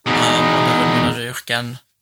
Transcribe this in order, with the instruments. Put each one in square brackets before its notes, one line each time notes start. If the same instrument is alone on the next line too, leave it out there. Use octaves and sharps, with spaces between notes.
[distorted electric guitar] E2 B2 [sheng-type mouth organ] D#4 G#4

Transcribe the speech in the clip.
Ähm, und da würden wir natürlich auch gern